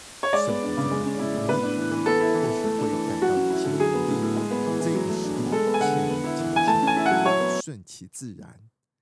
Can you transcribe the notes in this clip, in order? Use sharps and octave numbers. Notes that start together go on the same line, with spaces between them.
C#5
G#3 D5
B3
D4
C#3
G#3
C#4
E4
A2
B3 B4
D4
E3
E3
B3 A4
E4
E3
E3
A3
D4
E3
E3
F#3 F#4
C#4
E4
D3
F#3 G#4
B3
A2
A2
G#3
B3
E3
E3
F#3
A3
D4
B2
G#3 A4
B3
G#5
D3 F#5
D3
B3
E4
E3
E3 G#5
A3 A5
C#4 G#5
E4
F#3 F#5
F#3 C#5
B3